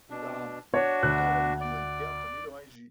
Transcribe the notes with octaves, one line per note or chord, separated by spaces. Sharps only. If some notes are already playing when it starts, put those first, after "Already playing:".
B2 D4
D4 F#4 C#5
D2 F#6
D5